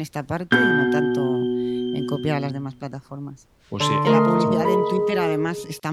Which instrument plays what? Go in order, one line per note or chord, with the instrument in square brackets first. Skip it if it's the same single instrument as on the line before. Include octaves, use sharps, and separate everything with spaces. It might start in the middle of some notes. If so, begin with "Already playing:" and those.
[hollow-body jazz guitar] B2 [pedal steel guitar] G6
[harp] D3 [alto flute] C6
[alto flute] A3 [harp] A#4 D#5 C6
[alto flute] G#4 [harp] B5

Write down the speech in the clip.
esta parte y no tanto en copiar a las demás plataformas. Pues sí. Que la publicidad en Twitter además está